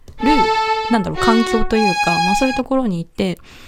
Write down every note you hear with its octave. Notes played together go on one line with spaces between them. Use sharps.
A4
F#4
G#5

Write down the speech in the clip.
るなんだろう環境というか、まあ、そういうところにいて